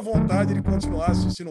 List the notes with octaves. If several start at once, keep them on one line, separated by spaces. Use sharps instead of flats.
F1 D#3 F#3 A3
G#2 D3 G3 C#4
F1 E2 G3
E1 D4
D#1 G#2 F#3 D4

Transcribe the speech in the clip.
vontade de continuar assistindo